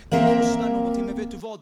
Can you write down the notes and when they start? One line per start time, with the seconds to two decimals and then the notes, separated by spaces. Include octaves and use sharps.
0.12 A#3 C4 A#4 E5